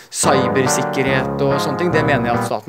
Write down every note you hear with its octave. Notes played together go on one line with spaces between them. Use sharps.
G2 D3 F3 G#3 B3
D3 F#3 A#3 D4 G4
C#2 C#3 F3
G#2 F3 G#3
C2 A#2 F#3 B3 E4
A#2 G3 B3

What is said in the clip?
cybersikkerhet og sånne ting, det mener jeg at staten